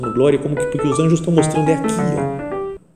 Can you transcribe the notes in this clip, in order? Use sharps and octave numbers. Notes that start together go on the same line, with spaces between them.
E6
B4
A4
D6
D#3
G#5
C#4
A3
D3
C#3
D4
G4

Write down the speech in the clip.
no glória, como que, porque os anjos estão mostrando, é aqui, ó,